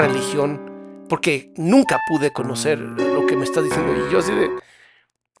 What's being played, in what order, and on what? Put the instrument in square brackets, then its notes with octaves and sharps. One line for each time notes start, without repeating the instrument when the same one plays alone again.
[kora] G3 C#4 D#4 G4
[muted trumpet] A5
[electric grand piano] A#2
[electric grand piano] C#4 D4 C#5 [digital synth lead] F#4
[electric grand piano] C#2 B4 C#7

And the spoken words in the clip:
religión porque nunca pude conocer lo que me estás diciendo. Y yo así de,